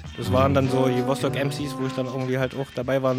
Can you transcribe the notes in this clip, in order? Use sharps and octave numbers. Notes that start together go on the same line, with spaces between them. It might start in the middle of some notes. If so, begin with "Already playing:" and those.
G#1 F#2
C#3 B3
B2 D3
C4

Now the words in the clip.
das waren dann so die Vostok MCs, wo ich dann irgendwie halt auch dabei war.